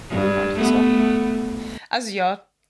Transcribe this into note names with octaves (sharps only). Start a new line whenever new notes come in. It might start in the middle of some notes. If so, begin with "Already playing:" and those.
G2
A3 B3